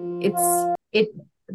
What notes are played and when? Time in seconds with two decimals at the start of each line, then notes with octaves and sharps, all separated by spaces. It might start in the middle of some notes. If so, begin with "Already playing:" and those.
Already playing: F3
0.35 F4